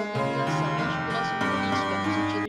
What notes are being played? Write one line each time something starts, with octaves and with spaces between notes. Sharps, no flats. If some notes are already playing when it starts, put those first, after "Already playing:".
Already playing: G#3
C#3 F4
D#2
F1 G4
F1
G2
G2
G#2 G#4